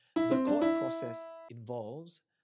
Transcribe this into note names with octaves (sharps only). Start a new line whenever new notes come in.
E4
C4
D4
E4